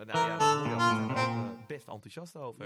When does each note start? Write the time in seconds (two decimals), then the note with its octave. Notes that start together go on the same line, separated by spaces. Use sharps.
0.14 E3 A#4
0.40 D3 A4
0.65 A#2
0.78 F4
0.90 A2
1.09 C3
1.16 A#2 C4